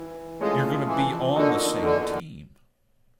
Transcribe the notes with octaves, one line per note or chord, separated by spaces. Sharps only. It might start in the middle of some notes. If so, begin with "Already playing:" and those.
Already playing: E3
G#3 A3 C#4 F4 G#4
E3 F3
D3 A#3 D#4 F#4 A4
E2 D3